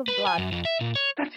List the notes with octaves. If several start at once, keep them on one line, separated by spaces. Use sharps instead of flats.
B4
G#5
F#2
F2
E5
A#2
C#5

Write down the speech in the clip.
of blood. That's